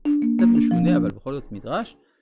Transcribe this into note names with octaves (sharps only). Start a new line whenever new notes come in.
D4
A#3
A#3
D4
F3
D4